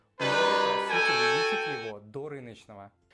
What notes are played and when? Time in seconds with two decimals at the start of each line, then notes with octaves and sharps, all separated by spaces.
0.19 F#2 G3 D#4 B4
0.89 F#4 A4 G5 G#5